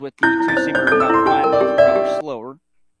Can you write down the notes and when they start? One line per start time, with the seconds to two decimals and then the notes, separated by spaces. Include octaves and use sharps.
0.23 E4 G6
0.40 E4
0.48 A6
0.57 C5
0.75 C5 G6
0.87 A4 G6
1.00 E6
1.10 E4 C6
1.26 G4 G5
1.44 A#4
1.52 D5
1.61 G4
1.78 D5 E5
1.95 G4